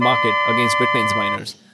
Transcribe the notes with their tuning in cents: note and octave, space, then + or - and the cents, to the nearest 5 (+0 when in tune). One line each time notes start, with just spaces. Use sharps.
D5 +0 C6 -40